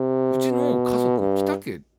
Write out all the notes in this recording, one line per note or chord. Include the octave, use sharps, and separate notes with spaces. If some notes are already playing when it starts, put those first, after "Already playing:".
Already playing: C3
B2
G2